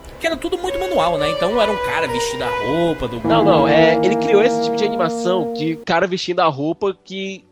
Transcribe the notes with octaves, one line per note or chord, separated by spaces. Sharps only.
C#5
D5
B4
A#4
B4
D#3 E3 A#3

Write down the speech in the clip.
que era tudo muito manual, né? Então era um cara vestido a roupa do. Não, não, é, ele criou esse tipo de animação de cara vestindo a roupa que